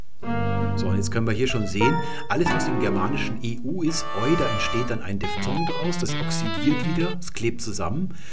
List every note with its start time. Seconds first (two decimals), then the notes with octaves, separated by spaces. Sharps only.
0.21 G1 A#3
1.50 E5
1.81 D3 A#4 A6
2.46 G#3 C4 D#4 E4 F#4 A5
3.87 A2 A3 C#5 D5
5.24 G#4
5.37 G2
5.57 G#5
5.70 B4
5.84 F3
6.08 D3
6.22 E3
6.45 E4
6.57 D4
6.70 B3
6.83 F3
7.00 A4